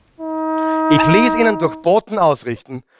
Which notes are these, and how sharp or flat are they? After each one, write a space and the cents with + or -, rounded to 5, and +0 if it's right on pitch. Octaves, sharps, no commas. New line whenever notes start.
D#4 +30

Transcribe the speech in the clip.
Ich ließ ihnen durch Boten ausrichten,